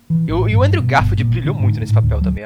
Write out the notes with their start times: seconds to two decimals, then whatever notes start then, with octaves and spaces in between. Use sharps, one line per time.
0.10 E3
0.28 A1
0.51 G2
0.79 B2
0.99 G1
1.18 A#2
1.45 D3
1.59 G#2
1.81 A2
2.03 D2
2.21 F#3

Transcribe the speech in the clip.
E o, e o Andrew Garfield brilhou muito nesse papel também.